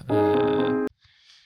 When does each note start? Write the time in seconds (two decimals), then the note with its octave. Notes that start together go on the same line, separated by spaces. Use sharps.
0.10 D#4 G#4
0.34 C4
0.59 C4